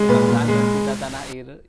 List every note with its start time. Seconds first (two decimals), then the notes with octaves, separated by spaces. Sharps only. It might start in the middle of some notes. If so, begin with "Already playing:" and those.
Already playing: G#3
0.09 A#2 B4
0.28 A#2
0.48 G#3